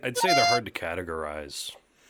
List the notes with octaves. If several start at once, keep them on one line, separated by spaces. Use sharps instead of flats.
B4
A#5
F5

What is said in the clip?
I'd say they're hard to categorize.